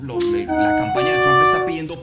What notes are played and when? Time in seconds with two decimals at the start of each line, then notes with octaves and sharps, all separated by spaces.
0.14 F4
0.49 D#4 F#5
0.97 F#4 D5